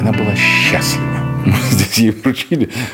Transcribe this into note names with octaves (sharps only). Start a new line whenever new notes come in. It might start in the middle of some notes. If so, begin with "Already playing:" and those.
Already playing: B1 B2
D4
E4
D2 C3 E3 D4
C2 B2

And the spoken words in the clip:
Она была счастлива. Мы здесь ей вручили